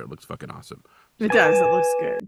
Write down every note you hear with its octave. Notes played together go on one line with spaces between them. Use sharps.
B4 G#5 D6 E7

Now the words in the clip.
It looks fucking awesome. So, it does. It looks good.